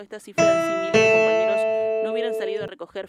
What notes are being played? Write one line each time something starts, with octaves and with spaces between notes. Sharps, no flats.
E4
A3